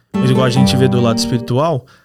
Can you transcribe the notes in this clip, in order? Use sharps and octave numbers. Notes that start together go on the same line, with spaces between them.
G3 A3 A4
A3 A4
G2 G3 G4
A#3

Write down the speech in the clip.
Mas igual a gente vê do lado espiritual,